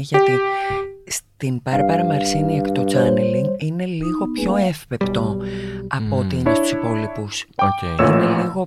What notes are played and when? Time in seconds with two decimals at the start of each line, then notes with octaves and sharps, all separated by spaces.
0.14 G4
1.73 G2 F5
2.94 G3 C5 C#5
4.01 D#4 D#6
4.19 B3 D#4
4.37 G#3 A#3 C#4 G#4 B4 G#5
4.49 F5
5.01 B1 G3
6.46 D4 E4 C#5
7.59 G5 D6
7.99 A1 A#2 A3 C#5 E6 E7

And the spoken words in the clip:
γιατί στην Μπάρμπαρα Μαρσίνιακ το channeling είναι λίγο πιο εύπεπτο από ό,τι είναι στους υπόλοιπους. Οκ. Είναι λίγο